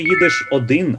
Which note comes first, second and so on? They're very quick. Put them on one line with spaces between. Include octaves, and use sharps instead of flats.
C#7 E6 A6 C7 F#6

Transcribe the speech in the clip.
їдеш один